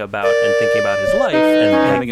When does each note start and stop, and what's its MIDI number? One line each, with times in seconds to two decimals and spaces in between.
0.23 0.77 70
0.23 1.25 74
1.04 1.27 73
1.33 1.88 63
1.33 1.99 71
1.71 1.98 61